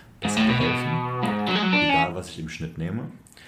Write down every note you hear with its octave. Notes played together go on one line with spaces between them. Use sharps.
G#2
A2
B2
B2
G#2
F#3
G#3
F#3
D4
C#4